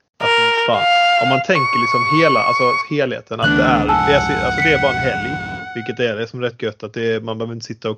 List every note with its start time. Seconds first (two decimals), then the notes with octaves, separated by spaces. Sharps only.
0.22 A#4
0.77 F5
1.55 C#6
3.43 C#2 D3 E3 A3 B3 D4 F#6 F#7
3.89 C2 F2 G#2 F#5 G#5 A5 E6
4.58 B6 C#7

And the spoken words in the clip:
Att Mm. fan, om man tänker liksom hela, alltså helheten att det är, det är, så- alltså det är bara en helg. Vilket är det som är rätt gött att det är, man behöver inte sitta och